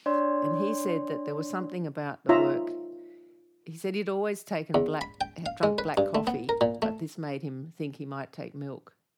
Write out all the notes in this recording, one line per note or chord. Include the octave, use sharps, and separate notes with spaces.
D4 C#5 D5 C6
D#4 F4 C#5 E5 A#5
E2
B5
G5
F5
G#3
B4
G2
A3
B3
A#4
A#2
A3